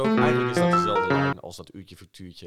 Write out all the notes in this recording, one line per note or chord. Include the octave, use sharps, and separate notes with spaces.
A3
B2
F3
E6
A#4
C#3